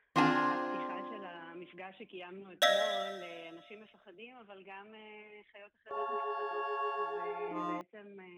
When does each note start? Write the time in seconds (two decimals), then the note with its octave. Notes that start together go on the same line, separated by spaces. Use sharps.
0.16 C4 D4 F4 G#4 G#5 A5
2.62 D5 D#5 F5 E6 B6
5.91 G#4 C#5 F5 A5
7.51 F3 D#4